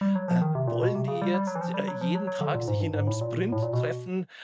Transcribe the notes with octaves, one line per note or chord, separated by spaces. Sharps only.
G3
F#3
F3
D#3
C3
A#2
B2
C3
C#3
G3
G3
F#3
E3
F3
G3
F#3
F3
F#3
F#3
D3
A#2
G#2
G2
G#2
A2
A#2
A2
A#2
B2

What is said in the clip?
Äh, wollen die jetzt äh, jeden Tag sich in einem Sprint treffen